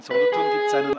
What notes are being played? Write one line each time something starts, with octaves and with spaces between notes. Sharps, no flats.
B4
G#4